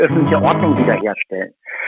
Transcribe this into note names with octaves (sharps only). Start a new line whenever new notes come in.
C#3 E3
G2 E4
D#3 G#3 E4
G#2 E4
D#3 G#3 B3 D4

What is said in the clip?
öffentliche Ordnung wiederherstellen.